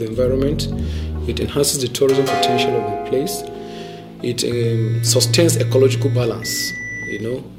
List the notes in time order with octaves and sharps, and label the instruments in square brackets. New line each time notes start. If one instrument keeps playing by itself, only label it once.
[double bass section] F#1
D#2
[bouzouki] C#3 G4
B3 F4 G4 G#4
[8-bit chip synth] A#2
B6